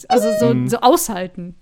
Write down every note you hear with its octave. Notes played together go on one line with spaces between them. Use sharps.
F#5
B4
D#5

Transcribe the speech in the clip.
Also so, Mhm. so aushalten.